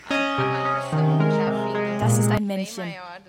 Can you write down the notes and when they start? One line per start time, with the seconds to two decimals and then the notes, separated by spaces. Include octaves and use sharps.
0.10 C#4 D#5
0.38 C3
0.65 C#4
0.92 D#3
1.20 G#3 A#4
1.47 C3
1.75 G#3
2.02 A#2